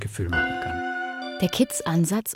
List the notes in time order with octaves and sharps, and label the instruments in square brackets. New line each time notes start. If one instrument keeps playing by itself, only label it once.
[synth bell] C4 F4 [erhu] F#5 [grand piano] F#6
[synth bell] D5